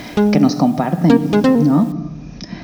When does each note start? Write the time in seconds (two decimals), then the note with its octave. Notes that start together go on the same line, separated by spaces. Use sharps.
0.17 G#3
1.10 A#3
1.33 G#3
1.44 C4
1.55 A#3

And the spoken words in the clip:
que nos comparten, ¿no?